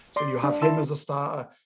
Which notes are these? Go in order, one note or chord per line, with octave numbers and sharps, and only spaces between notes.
D5 C6
D4
E4 A5 C6 E6